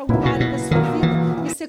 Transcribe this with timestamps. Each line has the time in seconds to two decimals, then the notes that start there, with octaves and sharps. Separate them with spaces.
0.09 A#2 C#3 F#3 A#3 E4 B4
0.25 B2
0.40 B2
0.71 B1 A#2 D#3 F#3 A#3
1.03 E3
1.37 E3